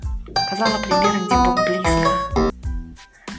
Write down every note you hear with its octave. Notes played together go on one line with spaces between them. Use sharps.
G5
C5
D4
G#4
B3
D#5
E3
C#5
D#2